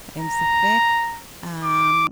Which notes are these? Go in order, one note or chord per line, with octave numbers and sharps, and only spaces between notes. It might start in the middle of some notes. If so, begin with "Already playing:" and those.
A#5
D6